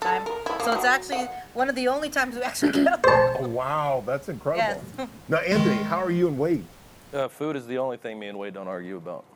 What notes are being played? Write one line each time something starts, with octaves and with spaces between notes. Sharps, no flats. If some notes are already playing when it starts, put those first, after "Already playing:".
A4
A#4
E4
A#3
F#3
F#5
C5 A5
D#3 G#3